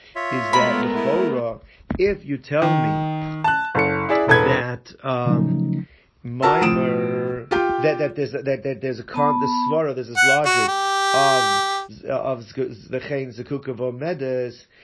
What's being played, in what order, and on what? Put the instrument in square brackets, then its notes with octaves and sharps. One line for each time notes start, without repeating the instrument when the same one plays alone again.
[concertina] F4 C#5 E5
[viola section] G#3 A3 B3 [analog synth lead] A#4 [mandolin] B5
[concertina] E4
[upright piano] D#3
A5 F#6
F#1 A4 C#7
E4 G#4 D5 E5
E1 A4 B4 G#6
[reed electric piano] C#3 F3 F#3 A3 C#4 D#4
[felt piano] F#4 A#4 A5 E6
A2 F3 D#6 D7 E7
F4 G4 G5
[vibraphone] B3 A5 B5
[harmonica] F#5
F#4
G4